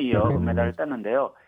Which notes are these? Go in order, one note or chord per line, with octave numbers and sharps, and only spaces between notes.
A2
F2
G#2
C#3
F2